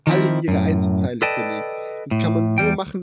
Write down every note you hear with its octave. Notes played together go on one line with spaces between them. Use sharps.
D#3 F3 C4 E4
F#2 A2
A4 B4 D5 D#5 G5 A5
A2
E2 F#3 G3 G5